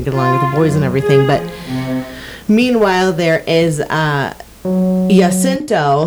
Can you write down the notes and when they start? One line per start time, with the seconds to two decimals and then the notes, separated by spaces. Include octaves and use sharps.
0.14 F4
0.65 F#2
0.97 G#4
1.36 F3
1.67 C3
4.65 F#3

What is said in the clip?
get along with the boys and everything, but meanwhile there is uh Jacinto,